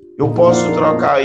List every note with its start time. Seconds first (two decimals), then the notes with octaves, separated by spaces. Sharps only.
0.23 A#2 D#4
0.36 F3 D#4 E4 A4
0.48 A#3 D4 F4 D5 F5 F#5
0.68 B3 D4 D#4 G#4 A#4
0.82 D#4
0.93 B3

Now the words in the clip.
eu posso trocar